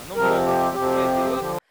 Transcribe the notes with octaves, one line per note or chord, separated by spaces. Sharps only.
F2 C3 F3 C4 A#4
G4
F2 C3 F3 C4
D3 F3